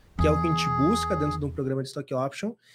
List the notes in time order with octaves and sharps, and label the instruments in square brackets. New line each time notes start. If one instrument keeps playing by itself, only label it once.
[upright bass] E2 [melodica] G#4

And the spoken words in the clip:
que é o que a gente busca dentro de um programa de stock option,